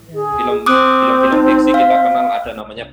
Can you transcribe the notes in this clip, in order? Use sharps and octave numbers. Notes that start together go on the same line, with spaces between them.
G#4
C4 D6 D#6 F#6
D#4
F5